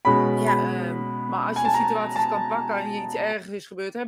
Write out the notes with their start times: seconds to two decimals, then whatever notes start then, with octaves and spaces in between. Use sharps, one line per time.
0.05 B2 G#3 C#4 B5
0.47 B5
1.56 G#5
1.65 A5
1.74 A#5
2.16 A5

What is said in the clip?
Ja, ehm, maar als je situaties kan pakken en je iets ergens is gebeurd, hè,